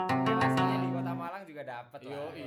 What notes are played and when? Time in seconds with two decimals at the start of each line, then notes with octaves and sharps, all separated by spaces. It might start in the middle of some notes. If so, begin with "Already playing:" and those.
Already playing: F#3
0.09 C3
0.26 A3
0.41 C3
0.57 F#3